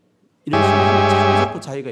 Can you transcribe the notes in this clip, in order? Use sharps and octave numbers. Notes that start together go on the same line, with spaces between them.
G2 G#3 G4 C#5 E5 G#5